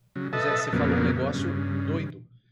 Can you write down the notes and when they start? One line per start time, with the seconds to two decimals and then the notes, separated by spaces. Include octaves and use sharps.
0.16 C#3 F#3
0.33 A4 B4 D#5 E5 A5
0.73 F2 A#2 C#3 F#3 A#3 B3
1.34 G2 C#3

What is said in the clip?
José, você falou um negócio doido.